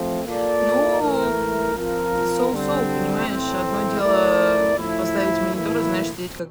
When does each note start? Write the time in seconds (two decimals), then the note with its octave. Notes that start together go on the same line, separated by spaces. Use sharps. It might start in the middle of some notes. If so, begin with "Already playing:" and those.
Already playing: F3 A3 C4
0.25 A#3 F4 A4 D5
1.01 E3 A3 E4 A#4
1.75 F3 C4 F4 A#4
2.51 D3 G3 C4
3.26 A2 E3 A3 C4
4.01 A3 E4 A#4 D5
4.76 A2 F3 A3 E4
5.51 A2 E3 A#3 E4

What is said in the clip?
Ну, соу-соу, понимаешь, одно дело поставить монитор и, знаешь, сидеть как